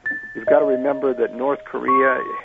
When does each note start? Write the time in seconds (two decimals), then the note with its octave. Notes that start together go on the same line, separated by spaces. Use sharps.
0.06 A6
0.47 D#5
1.88 C#6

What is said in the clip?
You've got to remember that North Korea